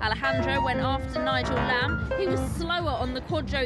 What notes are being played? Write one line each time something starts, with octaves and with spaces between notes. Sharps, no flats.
E5
A#2
A#5
C4
D#4
A1
C#2
B4
F6
C5
C4